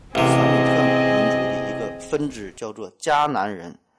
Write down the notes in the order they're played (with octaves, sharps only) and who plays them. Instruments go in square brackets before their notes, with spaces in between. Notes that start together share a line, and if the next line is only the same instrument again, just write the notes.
[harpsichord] A1 C3 [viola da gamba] C4 G#4 D#5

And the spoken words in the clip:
闪米特民族的一个分支叫做迦南人，